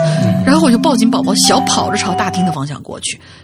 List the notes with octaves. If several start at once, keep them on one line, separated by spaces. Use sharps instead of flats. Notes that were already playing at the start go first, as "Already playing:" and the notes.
Already playing: D#3 E5
F#3
F#3
C4
C4
F#3
G5
G2 F#5
G2 F#5
G2 F#5
F#5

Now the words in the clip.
然后我就抱紧宝宝，小跑着朝大厅的方向过去，